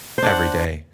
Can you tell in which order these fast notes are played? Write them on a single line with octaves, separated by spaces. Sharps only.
C5 D4 F#5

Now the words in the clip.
every day.